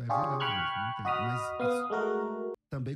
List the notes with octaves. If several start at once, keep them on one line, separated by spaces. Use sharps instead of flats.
D4 F4 G4 G#4 C#5
G5 B5 C#6 F6 F#6 G#6
F#4 D#5 B5 D#6 F6
B3 F5 D#6
G#3 A3 F#4 A#4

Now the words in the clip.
é verdade mesmo, não tem. Mas isso, também